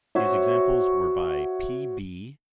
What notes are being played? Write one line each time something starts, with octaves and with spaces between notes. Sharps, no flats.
F#4 C5 C#5 E5